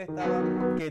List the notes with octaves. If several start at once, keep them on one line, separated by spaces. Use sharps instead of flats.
D#3
F#3 B3
D#3
F#3 B3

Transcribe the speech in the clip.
estaba, que